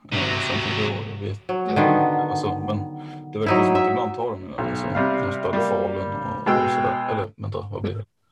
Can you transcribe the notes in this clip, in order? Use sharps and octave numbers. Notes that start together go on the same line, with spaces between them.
C3 F#3
F#3
D3 D#3 B3
F#3 D#4 E4
E5
B1
C3 G3 F5
G3 A#3
B2 G#3 G5 E6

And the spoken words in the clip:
Eh, sen tidigare år vet jag. Mm. Alltså, men det verkar som att ibland tar de, alltså, de spelade Falun och, och sådär. Eller vänta, vad blir det?